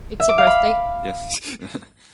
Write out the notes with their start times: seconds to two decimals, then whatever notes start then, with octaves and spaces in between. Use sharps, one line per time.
0.20 E5
0.29 D6
0.38 F5
0.47 B5